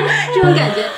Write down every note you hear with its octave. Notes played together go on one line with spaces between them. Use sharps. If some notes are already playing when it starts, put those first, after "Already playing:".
Already playing: D3
D3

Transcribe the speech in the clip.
这种感觉，